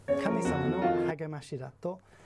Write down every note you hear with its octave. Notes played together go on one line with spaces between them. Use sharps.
C#3 C#5
F3 A#4
F2 F#4
F2
D#3 F4